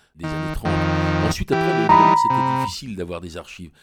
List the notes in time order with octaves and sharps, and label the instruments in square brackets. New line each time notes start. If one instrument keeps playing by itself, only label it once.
[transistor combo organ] D#3
F2 D#3
E3 G4
[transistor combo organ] E3 G3 D#4 [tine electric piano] A#5 B5
[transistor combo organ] C3